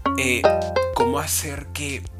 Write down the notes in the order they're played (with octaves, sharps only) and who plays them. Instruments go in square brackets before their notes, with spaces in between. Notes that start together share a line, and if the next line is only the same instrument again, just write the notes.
[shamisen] C#4
F3 G3 D#5
C5
A#4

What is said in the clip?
eh, cómo hacer que